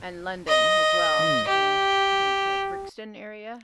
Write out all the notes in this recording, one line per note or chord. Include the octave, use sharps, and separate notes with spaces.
D#5
G4